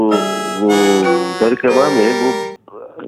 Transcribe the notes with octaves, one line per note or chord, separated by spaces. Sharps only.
G3 G#4 A4 D5 E5
E3 G#4 F#5
F#3 F4 B4 G5
G3 G#4 A#4 C5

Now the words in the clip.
वो परिक्रमा में वो